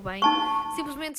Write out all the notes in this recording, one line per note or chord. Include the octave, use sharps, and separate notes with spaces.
D#4 A5 C#6